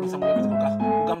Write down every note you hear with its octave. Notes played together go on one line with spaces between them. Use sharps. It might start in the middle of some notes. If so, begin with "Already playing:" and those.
Already playing: F#3
D#5
G#2
E5
A3 G#5